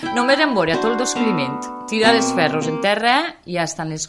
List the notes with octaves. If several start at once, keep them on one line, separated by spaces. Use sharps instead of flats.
E4 G5
B5
D4 F#4 C5
A3 B3 F5 A#5
B2 A#3 C4 C#6
A#3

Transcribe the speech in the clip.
només en veure a tot el descliment, tirar els ferros en terra, ja estan les